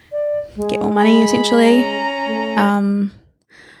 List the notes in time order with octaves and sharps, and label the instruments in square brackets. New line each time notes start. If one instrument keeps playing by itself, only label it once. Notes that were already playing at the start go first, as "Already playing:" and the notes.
[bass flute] D5
G#3
[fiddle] B5
C#4 A#5
[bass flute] A3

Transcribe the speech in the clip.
get more money essentially. Um,